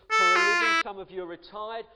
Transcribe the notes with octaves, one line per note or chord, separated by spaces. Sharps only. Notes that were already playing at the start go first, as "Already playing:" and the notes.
A4
F4
E4